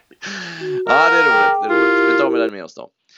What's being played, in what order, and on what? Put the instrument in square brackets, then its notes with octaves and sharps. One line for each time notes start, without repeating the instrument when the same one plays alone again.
[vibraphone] F#4
[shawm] A#4 [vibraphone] F5 F#5
[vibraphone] G#4 G5 D6
[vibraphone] E4 G4 A#4 [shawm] F4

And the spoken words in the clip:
ja, det är roligt. Det är roligt. Vi tar med den med oss då.